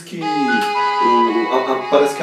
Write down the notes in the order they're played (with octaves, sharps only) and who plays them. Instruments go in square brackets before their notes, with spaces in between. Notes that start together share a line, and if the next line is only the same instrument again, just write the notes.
[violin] G#4
[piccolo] F#6
B5
[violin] F#4
G#4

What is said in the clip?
que o, a- a- parece que